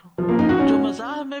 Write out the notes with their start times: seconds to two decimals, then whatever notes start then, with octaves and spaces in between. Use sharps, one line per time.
0.18 F3
0.29 A#3
0.39 D#4
0.49 F#4
0.59 C#4